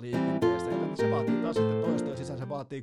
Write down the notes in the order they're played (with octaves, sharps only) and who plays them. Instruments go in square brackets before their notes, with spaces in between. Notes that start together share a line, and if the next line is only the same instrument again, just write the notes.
[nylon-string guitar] E3 G3 C4
F2 F4 A4
E3 G3 C4
A2 G4 A#4
F3 A#3 D4
A2 A4 C5
F3 A#3 D4
F2
G3